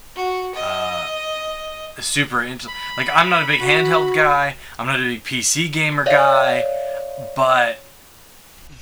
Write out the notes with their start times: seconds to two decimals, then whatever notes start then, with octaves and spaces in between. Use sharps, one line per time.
0.16 F#4
0.55 D#5
2.68 B5
3.61 F#4
6.06 C#5 D5 E5 F5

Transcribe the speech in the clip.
uh super into like I'm not a big handheld guy, I'm not a big PC gamer guy, but